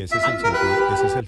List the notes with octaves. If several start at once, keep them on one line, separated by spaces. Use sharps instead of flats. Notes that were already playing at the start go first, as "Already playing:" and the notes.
F4 E5
E5
A#4
G4 B4